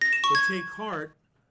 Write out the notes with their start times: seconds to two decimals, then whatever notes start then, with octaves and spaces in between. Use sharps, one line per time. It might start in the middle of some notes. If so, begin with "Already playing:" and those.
0.02 A#6
0.13 E7
0.24 C#6
0.35 G#6